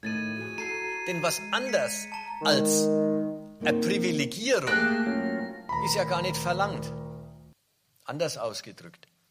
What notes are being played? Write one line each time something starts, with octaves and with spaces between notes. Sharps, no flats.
A2 D#3 G#6 A6 D#7
F3 F#4 G#4
A4 A#5 C7 D#7
G#3
B6 C#7
A5 A#5
D#3 G#3
C3 A#3 C4 D#4 F#4
A3 A#3 G4 G#4 G5 A5 F#6 A#6
F#3 C#4 F4
D2 A#2 D#3 A#5 B5